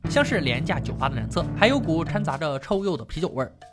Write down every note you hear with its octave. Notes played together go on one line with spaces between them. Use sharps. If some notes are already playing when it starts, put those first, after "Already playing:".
A1 G2 D3 E3
B1 A2
A1 A2 D3
D3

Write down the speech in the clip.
像是廉价酒吧的男厕，还有股掺杂着臭鼬的啤酒味儿。